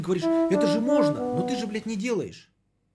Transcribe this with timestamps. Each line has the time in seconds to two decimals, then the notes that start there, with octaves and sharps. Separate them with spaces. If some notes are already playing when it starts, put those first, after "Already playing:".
0.22 E4
0.53 D4
0.87 D4
1.18 B3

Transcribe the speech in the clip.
говоришь, это же можно, но ты же, блядь, не делаешь.